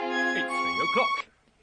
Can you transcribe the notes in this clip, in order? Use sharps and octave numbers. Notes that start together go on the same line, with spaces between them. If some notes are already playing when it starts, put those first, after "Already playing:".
Already playing: C4 F4 G#4
G#6
C#6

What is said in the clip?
it's three o'clock.